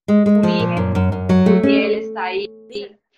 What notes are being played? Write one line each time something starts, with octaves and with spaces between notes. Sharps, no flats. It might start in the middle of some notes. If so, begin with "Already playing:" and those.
G#3
G#3
F3
A#2
F#2
F#2
F#2
F#3
A3
C#4